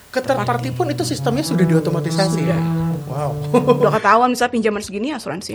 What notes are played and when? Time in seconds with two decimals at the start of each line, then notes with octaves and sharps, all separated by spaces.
0.24 B2
1.16 C#3
1.46 E3
1.77 D3
2.07 E3
2.99 D3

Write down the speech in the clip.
Ke third party pun itu sistemnya sudah diotomatisasi. Sudah. Wow. Udah ketahuan misalnya pinjaman segini asuransi.